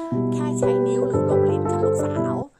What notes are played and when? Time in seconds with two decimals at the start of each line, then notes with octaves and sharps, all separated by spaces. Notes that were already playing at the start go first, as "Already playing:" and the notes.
Already playing: E4
0.12 B2 G3
0.62 G4 B4
1.02 B4
1.13 G2 D3 G3 A4 C5
1.31 G4 B4
1.48 F4 A4
1.65 F4 A4
1.82 A4 C5
1.99 D4
2.16 B2 G3 E4